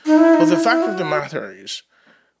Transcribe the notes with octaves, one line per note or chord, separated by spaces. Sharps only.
D#4
E4
D#4
E4
E4
F#4